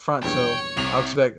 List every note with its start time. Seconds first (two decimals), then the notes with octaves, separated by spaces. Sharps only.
0.23 A#1 E2 G2 C#5 G5 C#6
0.77 C2 C3 F7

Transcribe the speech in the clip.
front. So I expect